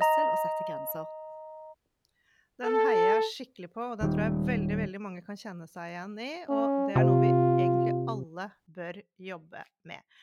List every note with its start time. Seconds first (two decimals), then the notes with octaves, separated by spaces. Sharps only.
0.01 D#5 A#5
2.65 A4
4.01 D#1 D#3 G3
6.49 C#4
6.96 C3 F4